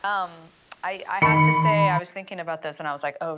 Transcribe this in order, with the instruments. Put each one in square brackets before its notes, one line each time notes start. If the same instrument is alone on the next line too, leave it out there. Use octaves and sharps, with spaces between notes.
[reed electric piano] D#3 [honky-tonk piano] B5 C#7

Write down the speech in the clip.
Um, I, I have to say, I was thinking about this and I was like, oh,